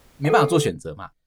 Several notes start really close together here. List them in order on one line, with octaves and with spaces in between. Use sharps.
F#5 G5 A4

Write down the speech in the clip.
没办法做选择嘛，